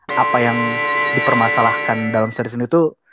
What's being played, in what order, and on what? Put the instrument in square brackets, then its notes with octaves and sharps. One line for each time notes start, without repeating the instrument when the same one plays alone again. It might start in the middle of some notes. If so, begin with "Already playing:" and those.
[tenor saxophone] D3 [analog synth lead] C6 [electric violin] B6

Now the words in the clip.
apa yang dipermasalahkan dalam series ini tuh